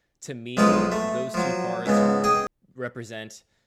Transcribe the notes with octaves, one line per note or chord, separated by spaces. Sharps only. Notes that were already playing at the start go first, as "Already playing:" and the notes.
B1 F3 G#3 D#4 F4 B4
A3
F3 F#3
C#2 G#2 C#3 B3
G#4 D#5 G5